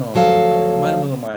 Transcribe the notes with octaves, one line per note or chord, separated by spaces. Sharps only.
D2 F3 F#3 A4 F5